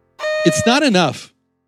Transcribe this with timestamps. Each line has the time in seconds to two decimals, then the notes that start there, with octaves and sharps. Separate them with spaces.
0.20 D#5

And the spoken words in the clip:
it's not enough